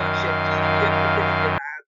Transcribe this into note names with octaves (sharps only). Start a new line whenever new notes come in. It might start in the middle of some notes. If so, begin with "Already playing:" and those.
Already playing: F#2 D#3 F5
F5
F5
F5